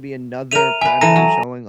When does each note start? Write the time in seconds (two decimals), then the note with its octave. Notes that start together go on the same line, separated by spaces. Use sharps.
0.51 A#4 E5 D#7 F7
0.81 B4 E5 G#5
1.01 E3 A4 A#5 A#6 D#7
1.16 F#3